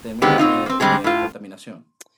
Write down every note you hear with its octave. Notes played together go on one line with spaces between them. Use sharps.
D3 D#3 G#3 B3 C4 G4
B2 C4 D#4 F4
A#3 C4
D3 G3 G#3 C4 G#4
A2 F4